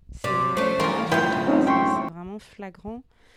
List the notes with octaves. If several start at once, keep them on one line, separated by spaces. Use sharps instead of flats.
C3 D5
A3 C#4 C5 C#6
G#2 E3 F3 F4 A#4
F#2 A2 C#3 B3 E4 F4 G5
C4 C#4 D#4
E5 G5 C6 C#6